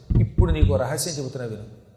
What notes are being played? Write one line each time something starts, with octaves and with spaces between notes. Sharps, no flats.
G#2
A2
F#2
E2
F#2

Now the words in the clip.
ఇప్పుడు నీకు రహస్యం చెబుతున్నా విను.